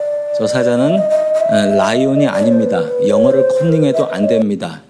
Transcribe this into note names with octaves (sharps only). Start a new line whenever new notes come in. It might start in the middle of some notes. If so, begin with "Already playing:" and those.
Already playing: D5
D#5
E5
D#5
D#5
D#5
E5
D#5
E5
D#5
D5
D5
C#5
C5
B4
B4
C#5
C5
C5
A#4
B4
E5
D#5
C#5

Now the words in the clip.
저 사자는 어, 라이온이 아닙니다. 영어를 컨닝해도 안 됩니다.